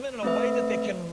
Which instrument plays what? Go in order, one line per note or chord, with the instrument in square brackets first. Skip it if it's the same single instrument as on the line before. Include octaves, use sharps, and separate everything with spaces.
[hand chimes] A3 C4 B4 E5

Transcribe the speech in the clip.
them in a way that they can